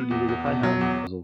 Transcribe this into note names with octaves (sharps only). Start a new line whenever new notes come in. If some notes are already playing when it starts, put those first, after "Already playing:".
Already playing: B3
E2
E2
B2
F#3
E2